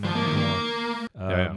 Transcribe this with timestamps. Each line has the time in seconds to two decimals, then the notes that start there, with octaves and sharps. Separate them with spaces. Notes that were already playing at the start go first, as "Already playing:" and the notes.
0.05 F3
0.15 A#3
0.26 D#3
0.37 A#3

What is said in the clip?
man unter ähm, Ja, ja.